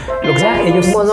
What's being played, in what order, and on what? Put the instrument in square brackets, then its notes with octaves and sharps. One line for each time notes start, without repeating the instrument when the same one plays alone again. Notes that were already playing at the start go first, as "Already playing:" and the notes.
[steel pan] C5 E5
[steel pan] E4 [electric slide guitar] F4
[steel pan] B4 D5 G#5 B5
G#4
B4 D5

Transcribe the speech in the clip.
lo que sea, ellos